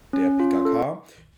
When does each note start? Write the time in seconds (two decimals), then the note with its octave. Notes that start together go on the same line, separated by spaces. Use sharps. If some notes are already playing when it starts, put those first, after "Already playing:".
0.13 C#4
0.40 F4
0.65 A4